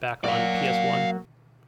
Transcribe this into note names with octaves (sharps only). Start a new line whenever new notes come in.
F#3 A#3 F#4 D5 F5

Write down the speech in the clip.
back on PS1